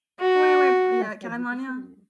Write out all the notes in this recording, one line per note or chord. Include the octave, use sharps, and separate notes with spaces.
F#4